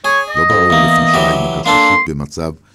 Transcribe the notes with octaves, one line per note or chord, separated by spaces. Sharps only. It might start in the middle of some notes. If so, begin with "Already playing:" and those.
G#4 C#5
D#5
F2
E2 A#3
E3 F#3 G4
A#3 D4 A4 C6